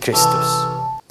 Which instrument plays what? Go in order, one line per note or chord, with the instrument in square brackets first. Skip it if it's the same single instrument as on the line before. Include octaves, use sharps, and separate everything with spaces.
[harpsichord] C3 E3 C#4 [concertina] A4 [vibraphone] A5